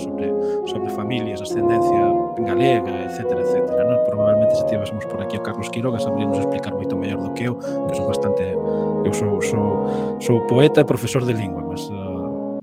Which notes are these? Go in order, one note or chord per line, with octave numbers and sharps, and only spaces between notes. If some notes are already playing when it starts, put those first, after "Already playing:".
Already playing: F2 F3 G#3 C#4
G#4
F2 F3 G#3 F#4
D#4
D#2 C#3 F3 B3 F4
F2 F3 B3 F4
F#4
F2 D#3 F#3 B3 B4
D#5
D#2 C#3 F3 B3 D#5
C#5
A#2 F3 A#3
C#3 F#3 A#3 C#4 C#5
B4
F#2 C#3 F3 A#3 C#4 B4
C#3 F3 G#3 C#4 C#5
B4
D#2 D#3 G#3 B3 A#4
G#4
D#2 C#3 G#3 B3 A#4
G#2 F3 B3 A#4
A#4
F#2 D#3 A#3
B2 G#3 C#4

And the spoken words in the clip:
Sobre sobre familias, ascendencia galega, etc, etc, non? Probablemente se tivésemos por aquí o Carlos Quiroga sabríamos explicar moito mellor do que eu, que sou bastante eu sou sou sou poeta e profesor de lingua, mas eh, uh,